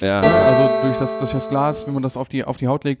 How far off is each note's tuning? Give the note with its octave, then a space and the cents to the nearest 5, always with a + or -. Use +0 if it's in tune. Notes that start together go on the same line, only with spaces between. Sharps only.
A3 +0 G4 +0